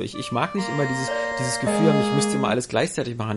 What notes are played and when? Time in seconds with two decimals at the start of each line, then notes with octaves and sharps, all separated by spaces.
0.14 D5
0.57 A#3 A#5 C6
1.08 C#5 D5
1.67 G#3 A#3 G#4 D#5